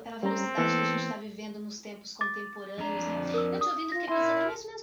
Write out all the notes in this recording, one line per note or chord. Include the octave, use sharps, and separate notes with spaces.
G3 C4 C#4 A#5
E3 A#3 B3 A4
D6 A6
F2 D4 A#5
A#4 E6
D#6
F4 A#6
E4 A#4 C6